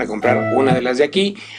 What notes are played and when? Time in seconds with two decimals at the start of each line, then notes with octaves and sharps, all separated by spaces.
0.22 F#5
0.27 A2 E5